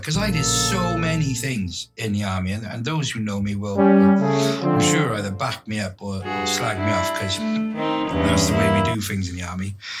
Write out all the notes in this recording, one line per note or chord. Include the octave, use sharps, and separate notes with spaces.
A#1 C#3 A#3 A4
G3 C#4
C#3 A3 G#4
D3 F3 C4
G2 F#4 G#4
D4 E4
A3
D#3 C4 D#4
E2 G2 C#4
A#3 E4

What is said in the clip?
Because I did so many things in the army, and, and those who know me will, will, I'm sure, either back me up or, or slag me off because that's the way we do things in the army.